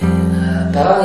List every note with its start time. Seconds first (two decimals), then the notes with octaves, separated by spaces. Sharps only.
0.01 F2 G3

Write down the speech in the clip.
barang